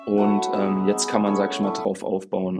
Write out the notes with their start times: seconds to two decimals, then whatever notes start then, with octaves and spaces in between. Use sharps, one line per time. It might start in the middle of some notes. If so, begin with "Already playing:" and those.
Already playing: C#4 E5
0.18 F#3 A3 E4 F#5
0.54 G#3 B3 D#4 E5
0.90 G#3 B3 D#4
1.26 A3 C#4 E4 C#5
1.63 A3 C#4 E4